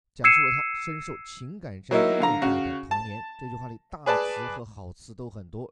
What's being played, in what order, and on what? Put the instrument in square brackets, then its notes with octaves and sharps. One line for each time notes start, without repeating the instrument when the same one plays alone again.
[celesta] E6 G#6 C7 C#7 D#7 E7
[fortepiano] F#3 A#3 D#4 E4
D3 F5 A#5
C#3 F#4 F5
A5
G#4 B4 D5 A5